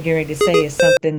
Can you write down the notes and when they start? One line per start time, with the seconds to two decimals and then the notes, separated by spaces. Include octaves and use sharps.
0.41 G#4
0.54 G#4
0.80 C5